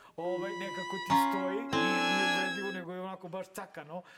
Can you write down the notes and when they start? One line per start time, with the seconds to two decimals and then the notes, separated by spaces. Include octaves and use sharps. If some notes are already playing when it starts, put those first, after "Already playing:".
0.25 F4 B5
1.10 C#4 F4 A#5
1.73 C4 D4 E4 A4 G#5 E6 G#6